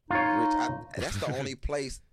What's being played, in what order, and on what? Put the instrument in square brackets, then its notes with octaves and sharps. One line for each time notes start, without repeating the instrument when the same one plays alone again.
[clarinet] D#4 [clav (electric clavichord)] F4 C#5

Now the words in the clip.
rich. I, that's the only place.